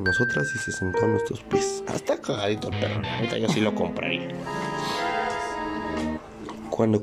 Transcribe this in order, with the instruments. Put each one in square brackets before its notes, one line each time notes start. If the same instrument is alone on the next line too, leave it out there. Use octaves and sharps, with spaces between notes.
[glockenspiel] G6
[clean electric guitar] A#4
[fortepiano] G4
[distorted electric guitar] G#2
B1 A5
F4
[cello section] G#3 A3 B3
C#3 F3 C4
[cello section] D3 F3 G3 [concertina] E4 G#4 A#5
[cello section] A4 B4 F5
A3 D#4
D#2 D#4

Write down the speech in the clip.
nosotras y se sentó a nuestros pies. Hasta cagadito el perro, la neta, yo sí lo compraría. Cuando